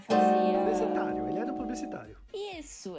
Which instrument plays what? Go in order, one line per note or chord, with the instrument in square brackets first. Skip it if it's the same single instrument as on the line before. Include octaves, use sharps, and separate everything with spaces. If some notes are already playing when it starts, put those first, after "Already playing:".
[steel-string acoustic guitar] G3 A3 D#4 F#4 C5